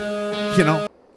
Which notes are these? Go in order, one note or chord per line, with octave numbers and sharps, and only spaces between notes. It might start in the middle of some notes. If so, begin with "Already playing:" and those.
Already playing: G#3
G#3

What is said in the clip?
You know,